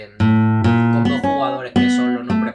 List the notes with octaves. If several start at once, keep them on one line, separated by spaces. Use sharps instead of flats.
A2
A#2
B3
C#4
B3
A3